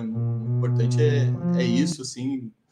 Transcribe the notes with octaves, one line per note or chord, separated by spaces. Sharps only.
A#2
B2
F3